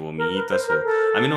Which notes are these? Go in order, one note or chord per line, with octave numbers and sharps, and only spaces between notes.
A#4
B4
C5
A#4
A4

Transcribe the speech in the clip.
vomitas, o. A mí no